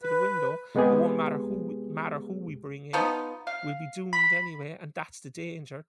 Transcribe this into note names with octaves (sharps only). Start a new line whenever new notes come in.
B4
C3 G#3 B3 G4 G#4
F3 B3 D#4
F5
B5